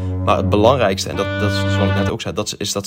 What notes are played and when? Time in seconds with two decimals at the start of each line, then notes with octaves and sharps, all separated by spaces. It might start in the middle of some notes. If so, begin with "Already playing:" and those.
Already playing: F#2
1.14 G2 D4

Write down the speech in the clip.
Maar het belangrijkste, en dat, dat is wat ik net ook zei, dat is dat